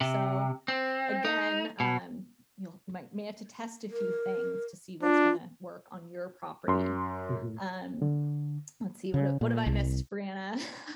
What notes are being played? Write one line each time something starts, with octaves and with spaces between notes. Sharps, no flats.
C3
C4
D#4
B2
A#4
D4 F4
F#2 C6
D3
C#3
A#2
C2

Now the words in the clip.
So again um, you might may have to test a few things to see what's going to work on your property. Mm-hmm. um, let's see what, what have i missed brianna?